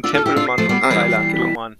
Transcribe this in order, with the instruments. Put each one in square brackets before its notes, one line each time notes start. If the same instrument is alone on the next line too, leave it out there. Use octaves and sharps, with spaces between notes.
[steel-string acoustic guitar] D4 F4 [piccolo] E6
[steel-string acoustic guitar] F4 A4 [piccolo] F6
[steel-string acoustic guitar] E4 G4 [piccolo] E6
[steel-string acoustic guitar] D4 F4
[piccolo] C7
[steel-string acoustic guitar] F3 A3
G3 B3
E3 G3
[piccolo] B6